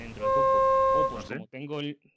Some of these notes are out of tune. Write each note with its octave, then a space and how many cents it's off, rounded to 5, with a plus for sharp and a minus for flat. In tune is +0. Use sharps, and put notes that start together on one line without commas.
C5 +30